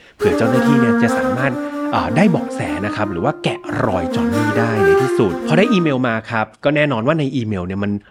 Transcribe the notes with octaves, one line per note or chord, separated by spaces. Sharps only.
G#4
D4
C4
A#3
A#3
C4
C4
D4
D4
D4
C4
A#3
A#3
C4
C4
D4
D#4
F4
D4
D4
C4
A#3
D4
G#4
G4
F4
C4
A#3
D#4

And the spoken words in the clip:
เผื่อเจ้าหน้าที่เนี่ยจะสามารถได้เบาะแสนะครับหรือว่าแกะรอยจอนนี่ได้ในที่สุดพอได้อีเมลมาครับก็แน่นอนว่าในอีเมลเนี่ยมัน